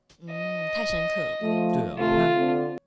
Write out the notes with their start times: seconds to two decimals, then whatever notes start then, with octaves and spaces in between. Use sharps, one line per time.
0.32 D#5
1.41 F3 A3
1.98 C3 A3 F4
2.36 D3 C4